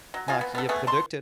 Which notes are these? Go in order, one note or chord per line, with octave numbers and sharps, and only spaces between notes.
F#3
F4 D#5 G#5
B3
B3 A4
A3 B3 G#4 A4
A5 C6